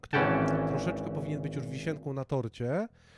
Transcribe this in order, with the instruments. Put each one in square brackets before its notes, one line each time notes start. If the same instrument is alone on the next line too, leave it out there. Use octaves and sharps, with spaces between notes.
[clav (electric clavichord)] G#1 E3 C#4 F#5 G5 A5